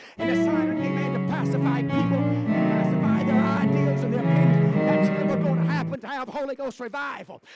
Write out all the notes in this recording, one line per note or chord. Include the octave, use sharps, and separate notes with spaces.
A2 F#3 E4
D#4
C#3 F#3 C#4
C#3 E3
C#4
A#2 F3 C#4
D4
C3 D#3 F#3 A3
A2 F#3 A3
A3
C#3 F#3 A3
C#3 E3
G#3
C3 D#3 F#3 G3
G3
A2 E3